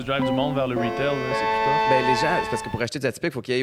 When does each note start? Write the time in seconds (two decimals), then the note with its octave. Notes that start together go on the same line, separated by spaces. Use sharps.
0.19 C4 B5
0.76 A3 F4 C#5
1.31 C#5 A5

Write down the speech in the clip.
tu drives du monde vers le retail, c'est plus tough. Ben, les gens, c'est parce que pour acheter du Atypique, il faut qu'il y ait